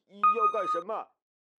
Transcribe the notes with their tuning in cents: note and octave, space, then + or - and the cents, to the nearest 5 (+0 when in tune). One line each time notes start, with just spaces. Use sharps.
D#6 -5